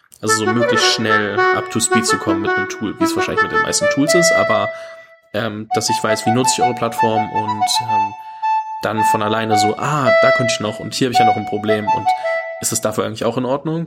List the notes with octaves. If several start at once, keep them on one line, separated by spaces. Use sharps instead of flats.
A4
F#4
D5
B4
A4
F#4
A4
F#4
F#4
A4
E4
F#4
E4
F#4
A4
A4
D5
E5
F#5
A5
E5
F#5
A5
F#5
A5
F#5
A5
B5
F#5
A5
A5
A5
A5
F#5
E5
F#5
E5
A5
F#5
E5